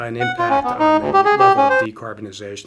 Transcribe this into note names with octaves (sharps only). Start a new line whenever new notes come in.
F#5
F4
C#4
B3
D#4
D2
G4
G#4
G4
C#4
C5